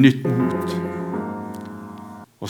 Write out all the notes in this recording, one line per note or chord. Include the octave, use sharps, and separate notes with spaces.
F3 G#3
F#2
F3
F3
F3
F#2
G#2 A#3